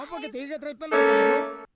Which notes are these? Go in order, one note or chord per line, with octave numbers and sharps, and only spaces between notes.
A3 A#3 C#4 A4